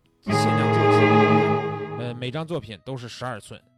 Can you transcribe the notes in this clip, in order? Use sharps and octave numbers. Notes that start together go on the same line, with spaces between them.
A2 D#3 G#4